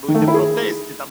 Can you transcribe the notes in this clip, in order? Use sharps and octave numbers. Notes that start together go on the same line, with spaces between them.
D#3
A3
D#3
E4
G#4